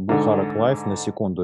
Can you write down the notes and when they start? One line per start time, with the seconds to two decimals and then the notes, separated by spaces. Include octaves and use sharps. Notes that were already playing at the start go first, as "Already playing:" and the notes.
0.09 G#2 D3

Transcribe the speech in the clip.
Бухарог Лайв на секунду,